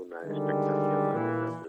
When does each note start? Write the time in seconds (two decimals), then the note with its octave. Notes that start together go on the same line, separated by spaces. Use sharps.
0.25 D3 D#3 G3 G#3
1.12 A#2 E3